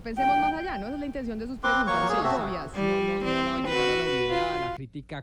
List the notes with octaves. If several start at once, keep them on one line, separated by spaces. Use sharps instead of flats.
G5
C4 B4 C6 D6
F#3 A#3 C#5 C#6
A#3 G#4
A3 C4 F#4 E5
G3
C4
F#4 B4
F4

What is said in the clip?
pensemos más allá, ¿no? Esa es la intención de sus preguntas, no las obvias. No, no, no la, llegar a la obviedad, a la crítica